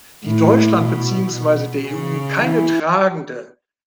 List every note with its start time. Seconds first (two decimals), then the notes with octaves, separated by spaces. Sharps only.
0.25 A2
0.79 B2
1.33 B2
1.86 C#3
2.42 E3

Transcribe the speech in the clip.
die Deutschland beziehungsweise der EU keine tragende